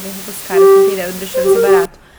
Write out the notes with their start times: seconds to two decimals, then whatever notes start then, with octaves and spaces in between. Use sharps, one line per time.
0.52 G4
1.34 C5
1.44 G4
1.55 A#4
1.66 G4